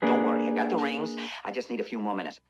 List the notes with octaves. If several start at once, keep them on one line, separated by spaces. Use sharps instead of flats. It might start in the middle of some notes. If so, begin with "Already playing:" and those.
A#3 D4 G#4 B4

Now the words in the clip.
Don't worry, I got the rings. I just need a few more minutes.